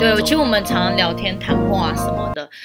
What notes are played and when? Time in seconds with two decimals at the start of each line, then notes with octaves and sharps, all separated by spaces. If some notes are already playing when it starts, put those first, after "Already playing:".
Already playing: D#2 D#3 A#3 A#4 C5 D#5
0.30 C5 D#5
0.43 C5 D#5
0.56 C#5 F5
0.70 A#2 F3 A#3 C5 D#5
1.48 G#1 G#2 F#3 A#3 F4 A#4 C#5
1.87 C#5 F5
1.97 C5 D#5
2.17 G#4 C5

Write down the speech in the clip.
对，其实我们常常聊天谈话什么的，